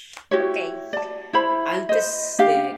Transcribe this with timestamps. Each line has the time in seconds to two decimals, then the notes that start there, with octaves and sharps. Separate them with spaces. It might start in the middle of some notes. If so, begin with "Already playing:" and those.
0.31 E4 F#4 G4 C#5
0.93 D5 A5
1.33 E4 C5 B5
1.89 C5 D#5
2.39 D4 G4 F5